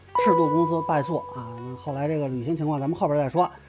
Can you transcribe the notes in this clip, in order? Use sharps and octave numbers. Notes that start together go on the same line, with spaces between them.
B4 B5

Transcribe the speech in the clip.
赤度公司败诉啊。那后来这个履行情况，咱们后边再说。